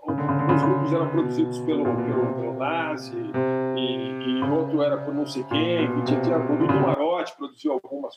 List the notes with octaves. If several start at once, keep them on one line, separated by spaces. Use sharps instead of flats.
C#3
D3
C#3
D3
C#3
C#3
B2
B2
A#2
B2
C3
C3
C#3
A#2
B2
C3
D3
C#3
C3